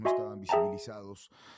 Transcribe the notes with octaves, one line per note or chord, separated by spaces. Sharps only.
F#4 D#5 E5 G#5 C6
G#4 E5 G5 A5 A#5